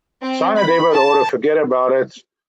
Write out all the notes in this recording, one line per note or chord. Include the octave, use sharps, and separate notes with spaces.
C4
B5
A5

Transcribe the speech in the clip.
Sign a debit order, forget about it.